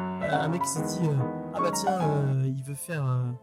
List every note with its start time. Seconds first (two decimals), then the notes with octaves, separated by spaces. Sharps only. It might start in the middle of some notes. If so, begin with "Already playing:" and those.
Already playing: F#2 F#3
0.21 E5
0.33 F#2 C#3 F#3 C#4 F#5
0.61 B5
0.76 E2 D#3 G#3 B3
1.17 E2 D#3 G#3 B3
1.59 F#2 D#3 G#3 C#4 C#6
1.73 A#5
1.87 F#5
2.00 F#2 D#3 G#3 C#4 G#5